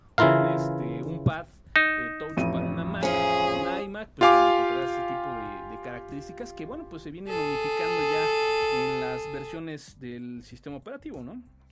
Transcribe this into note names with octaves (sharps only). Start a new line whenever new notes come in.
C#3 E3 E4 F4 A#4 F5
D#4 E7
A1 F2 D#7
F3 C#4 G#4
F4 G4 F5 G#5 D6
G#4 A4